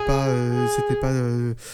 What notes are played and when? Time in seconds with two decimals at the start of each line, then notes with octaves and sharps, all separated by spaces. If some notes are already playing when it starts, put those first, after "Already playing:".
Already playing: G#4
0.52 G#4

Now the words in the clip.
pas euh, c'était pas euh,